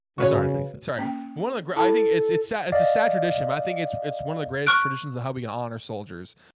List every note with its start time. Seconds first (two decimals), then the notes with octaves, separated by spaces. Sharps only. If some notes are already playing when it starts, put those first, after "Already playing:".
0.18 C#3 F#4 B4 C#5
0.98 A#3 C#4 G5
1.76 E4 A4 A5 B5
2.72 D5 D#5 F5
4.66 C#6 F6 F#6 D7